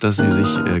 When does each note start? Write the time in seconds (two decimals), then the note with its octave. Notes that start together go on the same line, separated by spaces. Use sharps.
0.18 D#3 A#3 C#4 F#6
0.31 F6
0.44 D#6
0.55 F6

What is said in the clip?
dass sie sich äh,